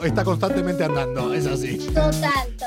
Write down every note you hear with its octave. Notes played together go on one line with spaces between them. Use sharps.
A2
C#4
B4
D2
D#3